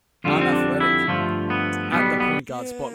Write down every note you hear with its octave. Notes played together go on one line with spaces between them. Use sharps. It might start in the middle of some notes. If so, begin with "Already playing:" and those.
F2 D3 G3 F4
C4
D4
E4
G2 D3 F3 A3 F4
B3
B1 B2 G3 B3
B3